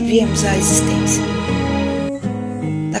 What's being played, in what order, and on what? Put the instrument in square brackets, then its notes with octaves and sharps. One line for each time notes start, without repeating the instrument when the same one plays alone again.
[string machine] E2 G#3 A#4 G#5 B5 D#6